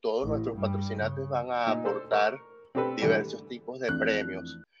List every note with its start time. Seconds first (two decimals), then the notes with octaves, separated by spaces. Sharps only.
0.22 A1 A2
0.55 G2 G3
1.00 C#3
1.67 A#2 D#4
1.85 D4 A4 C5
2.11 A#4 C#6
2.75 C4 D4 G4 A4 B4
3.02 G#2 D3 E3 G3
3.89 F2 E3 A3 D4 F#6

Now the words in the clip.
Todos nuestros patrocinantes van a aportar diversos tipos de premios.